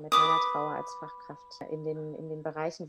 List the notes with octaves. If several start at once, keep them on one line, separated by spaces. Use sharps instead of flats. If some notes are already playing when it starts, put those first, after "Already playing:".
B4 D6 D#6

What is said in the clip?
mit meiner Trauer als Fachkraft in den, in den Bereichen,